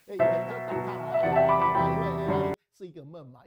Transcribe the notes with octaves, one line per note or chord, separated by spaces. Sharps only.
B2 F#3 C5 E5
B2 F#3
E5
E2 C3 F#3 D5 F#5
A5
E5 G5
B5 D6
B5 D6
E2 C3 F#3 G5 B5
F#2 D3 G3